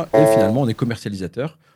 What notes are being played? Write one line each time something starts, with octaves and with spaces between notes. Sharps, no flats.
A2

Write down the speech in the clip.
Et finalement, on est commercialisateur